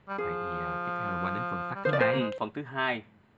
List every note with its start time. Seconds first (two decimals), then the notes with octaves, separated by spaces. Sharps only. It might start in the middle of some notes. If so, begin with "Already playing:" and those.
0.08 G3
0.18 F3 G#4
1.75 G3
1.85 F3 C5
1.93 D5
2.00 C5
2.12 A#3
2.20 G#3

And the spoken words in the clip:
Vậy thì ờ, tiếp theo là qua đến phần phát thứ hai. Ừ, phần thứ hai